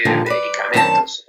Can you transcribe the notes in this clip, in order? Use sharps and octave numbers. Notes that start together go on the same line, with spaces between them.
G2 A#2 D3 D#3 F3
B4 D5
F#2 D#3 C4 F#4 A5